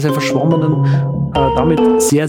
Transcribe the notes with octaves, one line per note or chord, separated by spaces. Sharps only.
C#3 C5 C6
C#3
C#3 B4 B5
C#3
F3
D2
C#2 A#4 A#5
B3
B3 A4 A5